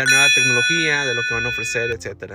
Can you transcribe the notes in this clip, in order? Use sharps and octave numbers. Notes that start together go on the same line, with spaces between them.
F#6 A6 D#7